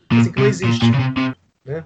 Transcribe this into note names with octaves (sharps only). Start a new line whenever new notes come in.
A#2
C3
A#2
A#2
C#3
C3
C3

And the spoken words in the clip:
assim que não existe, né?